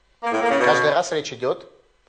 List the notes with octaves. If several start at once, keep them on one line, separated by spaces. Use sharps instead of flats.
A#3
A2
A#3
C#3
B2